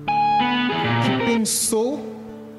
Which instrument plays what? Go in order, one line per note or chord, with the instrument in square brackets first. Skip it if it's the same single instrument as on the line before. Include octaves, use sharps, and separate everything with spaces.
[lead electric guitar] G#5
B3
E3 G#4
A#2
C4 G4
A#4